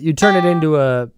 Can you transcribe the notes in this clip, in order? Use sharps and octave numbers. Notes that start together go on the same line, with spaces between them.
G4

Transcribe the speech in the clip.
You turn it into a.